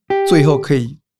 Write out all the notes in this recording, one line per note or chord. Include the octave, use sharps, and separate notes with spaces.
G4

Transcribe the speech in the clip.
最后可以